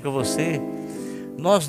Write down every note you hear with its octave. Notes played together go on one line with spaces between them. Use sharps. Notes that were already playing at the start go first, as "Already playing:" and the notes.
D#3 G#3 C4 E4
D3 G3 B3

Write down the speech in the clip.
para você, nós